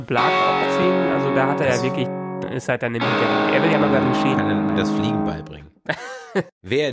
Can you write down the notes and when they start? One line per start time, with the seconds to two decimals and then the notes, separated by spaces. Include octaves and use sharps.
0.18 C#3 F#3 C#4 F#4
3.01 D#3 G#3 C#4